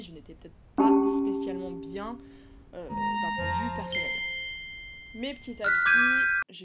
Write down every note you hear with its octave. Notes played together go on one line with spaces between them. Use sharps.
C#4 G4 A5
G#3 A#3 A#5
F2 F3
C7 G7
F6 F#6 B6
D6 G6 G#6 D#7